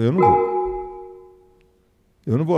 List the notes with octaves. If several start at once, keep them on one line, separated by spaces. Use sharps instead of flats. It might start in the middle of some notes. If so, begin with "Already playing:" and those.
F#4 A#4 G#5